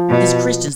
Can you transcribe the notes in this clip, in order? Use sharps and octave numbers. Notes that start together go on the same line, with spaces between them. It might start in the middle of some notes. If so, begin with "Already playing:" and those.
Already playing: F3
B2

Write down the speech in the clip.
as Christians.